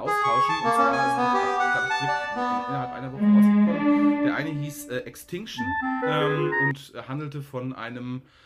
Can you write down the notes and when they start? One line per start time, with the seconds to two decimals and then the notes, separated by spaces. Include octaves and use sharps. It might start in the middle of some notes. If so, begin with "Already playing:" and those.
0.06 G#4
0.24 C#6
0.49 A5
0.64 A#3
0.78 C#4
0.93 G#5
1.17 B3
1.33 G4
1.59 F#5
1.90 A5
2.08 D5
2.36 B3
3.16 G#3
3.70 D4
5.58 A5
5.82 C4
6.02 B4
6.20 G#4
6.37 F4
6.52 A#5